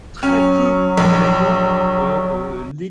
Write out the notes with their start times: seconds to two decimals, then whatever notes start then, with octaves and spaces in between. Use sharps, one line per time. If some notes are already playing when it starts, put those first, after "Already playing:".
0.23 F#3 C#4
0.97 A#1